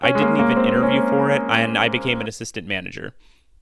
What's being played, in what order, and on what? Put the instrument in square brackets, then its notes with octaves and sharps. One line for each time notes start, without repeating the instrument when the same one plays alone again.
[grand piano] C#4
G#3
A#3
A#3
C4
C#4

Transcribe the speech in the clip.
I didn't even interview for it, and I became an assistant manager